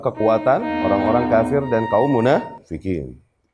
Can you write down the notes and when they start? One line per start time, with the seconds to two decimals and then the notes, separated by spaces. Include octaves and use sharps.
0.16 D#4
0.61 E2 A#3 D#4
1.64 A#5